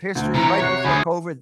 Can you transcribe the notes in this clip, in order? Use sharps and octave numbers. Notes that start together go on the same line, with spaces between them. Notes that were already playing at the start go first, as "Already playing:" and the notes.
D2
C3 E3 A#5
C#5
C3 F#4 C#5 C7
D2 G#4 G#5 B5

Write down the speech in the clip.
history right before COVID.